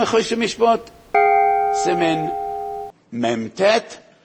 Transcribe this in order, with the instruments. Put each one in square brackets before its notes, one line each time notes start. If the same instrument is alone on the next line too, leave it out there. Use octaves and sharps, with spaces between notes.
[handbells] G#4 F5 G5 C7 C#7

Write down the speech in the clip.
אחרי משפוט, סימן מ"ט,